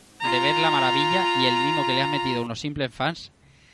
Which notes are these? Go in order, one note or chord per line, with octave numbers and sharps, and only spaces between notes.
F4 A#5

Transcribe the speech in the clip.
de ver la maravilla y el mimo que le han metido unos simples fans